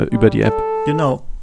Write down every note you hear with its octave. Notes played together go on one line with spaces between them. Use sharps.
G3
A4